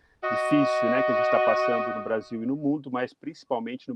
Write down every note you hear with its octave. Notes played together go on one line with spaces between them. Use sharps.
F#4 D#5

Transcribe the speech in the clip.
difícil, né, que a gente está passando no Brasil e no mundo, mas principalmente no